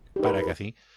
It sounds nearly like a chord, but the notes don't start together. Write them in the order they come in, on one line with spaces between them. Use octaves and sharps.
G4 D#4 B4 A#4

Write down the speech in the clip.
para que así